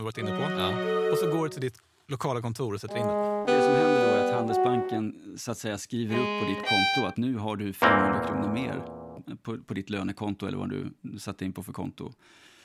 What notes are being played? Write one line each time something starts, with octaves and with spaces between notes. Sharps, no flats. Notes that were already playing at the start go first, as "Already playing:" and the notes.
F#3 D#5
A4
G#3
B3 G4
G3
F#4
G#3
G5
E2 A#2 E3 A#3 C4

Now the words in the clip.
vi varit inne på. Ja. Och så går du till ditt lokala kontor och sätter in den. Det som händer då är att Handelsbanken så att säga skriver upp på ditt konto att nu har du 500 kronor mer på, på ditt lönekonto eller vad du satte in på för konto.